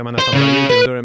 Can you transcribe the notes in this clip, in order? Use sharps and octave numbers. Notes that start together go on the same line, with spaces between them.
C5
C#3
B4